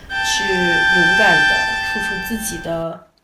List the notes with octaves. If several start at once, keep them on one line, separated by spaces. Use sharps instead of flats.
G5 A5